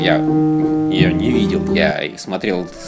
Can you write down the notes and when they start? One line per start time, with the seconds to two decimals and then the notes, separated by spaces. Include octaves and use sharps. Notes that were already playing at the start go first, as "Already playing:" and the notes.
Already playing: D#3
0.28 D#3
0.62 D#3
0.98 E2
1.33 G3
1.68 G3